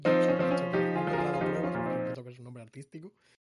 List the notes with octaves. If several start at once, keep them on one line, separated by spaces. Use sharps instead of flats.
F3 C4 D#4
C#4
F3 C4
C#4
F3 D#4 G4
F4 G#4
F3
A#4
F4 G#4
F4
F3 D#4 G4
D#4
C#4 F4
A#2 F4
C4 D#4